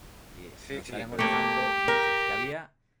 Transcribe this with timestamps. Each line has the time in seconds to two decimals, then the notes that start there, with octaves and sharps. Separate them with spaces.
1.19 A3 A#3 G4
1.88 A#4